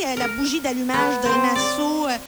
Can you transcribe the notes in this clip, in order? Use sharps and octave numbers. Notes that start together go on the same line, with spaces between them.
A#4
B3
C4
D5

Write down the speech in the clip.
la bougie d'allumage d'un assaut